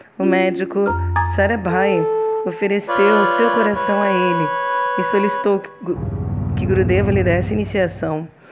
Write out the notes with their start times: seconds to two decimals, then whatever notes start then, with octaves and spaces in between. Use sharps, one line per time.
0.20 C#4 F4
0.86 F2 A#5 F6
1.16 G#5 A#5 D6 D#6 G#6 A6
1.70 A4
2.88 F4 B4 C#5 D5
3.75 B4 C#5
5.93 B1 E2 G2 A#2 C#3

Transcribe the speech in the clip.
o médico Sarabhai ofereceu seu coração a ele e solicitou que Gurudeva lhe desse iniciação.